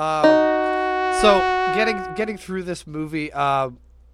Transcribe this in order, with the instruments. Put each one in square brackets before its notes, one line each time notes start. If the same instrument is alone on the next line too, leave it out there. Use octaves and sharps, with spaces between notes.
[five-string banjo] D#4 [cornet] F#4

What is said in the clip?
Um, so getting getting through this movie, um,